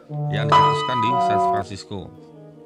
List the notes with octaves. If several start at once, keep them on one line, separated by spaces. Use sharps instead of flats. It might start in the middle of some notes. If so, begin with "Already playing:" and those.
D3
B5 D#6
F#3 F5